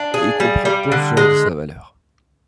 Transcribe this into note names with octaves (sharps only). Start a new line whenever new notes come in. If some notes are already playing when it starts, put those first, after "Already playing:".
Already playing: D4
G#4
G3
G3
D3
G#3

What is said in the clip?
et qu'on prend conscience de sa valeur.